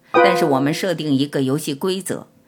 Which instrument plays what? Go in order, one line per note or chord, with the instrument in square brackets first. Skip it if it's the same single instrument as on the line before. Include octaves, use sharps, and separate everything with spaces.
[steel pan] F4 B4 G5 D#6